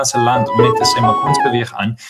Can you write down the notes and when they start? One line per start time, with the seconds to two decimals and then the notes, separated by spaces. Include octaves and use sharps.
0.13 G#5
0.30 A5
0.35 C#5
0.47 B5
0.59 A4
0.64 C#6
0.74 A5
0.81 F#5 B5
1.03 F#5 C#6
1.26 G#5 B5
1.40 G#5